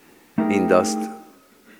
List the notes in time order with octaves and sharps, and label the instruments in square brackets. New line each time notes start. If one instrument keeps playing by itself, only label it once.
[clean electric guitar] A3 D#4 E4 G4 G#4 A#4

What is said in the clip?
mindazt,